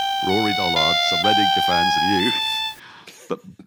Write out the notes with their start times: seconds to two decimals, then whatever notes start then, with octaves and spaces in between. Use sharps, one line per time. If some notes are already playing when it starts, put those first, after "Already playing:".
Already playing: G5
0.29 F#5
0.76 F5
1.24 G5
1.71 G#5
2.20 A5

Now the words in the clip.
Rory Dollard, some Red Inca fans, and you. but,